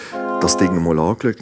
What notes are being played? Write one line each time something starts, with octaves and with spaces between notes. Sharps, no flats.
G#3 C4 F4